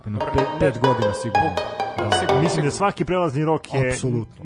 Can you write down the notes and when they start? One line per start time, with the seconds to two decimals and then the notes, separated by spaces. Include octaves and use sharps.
0.20 D#4
0.38 D#4
0.84 B4
1.02 C5
1.35 G#5
1.57 D#5
1.80 G5
1.98 F4
2.12 F#5
2.29 G3
2.45 F4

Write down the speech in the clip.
Jedno pet- pet godina sigurno. Bukvalno, da, Da, sigurno. Mislim da sigurno. svaki prelazni rok je Apsolutno.